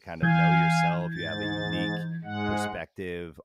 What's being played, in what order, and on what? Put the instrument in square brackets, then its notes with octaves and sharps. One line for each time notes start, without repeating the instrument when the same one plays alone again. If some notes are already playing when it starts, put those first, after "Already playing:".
[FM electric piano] E3 G6 G#6 [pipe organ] F5 G#5
[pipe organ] G#2 A6
G#2 G#3 F#5